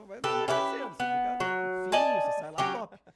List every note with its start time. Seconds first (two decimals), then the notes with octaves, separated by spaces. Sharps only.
0.24 G4 A4 B4
0.48 C#4 E4 G4 B4
1.00 B3
1.40 F#3
1.92 D5 D#5 G#5 A5
2.58 F#3 C#4 G4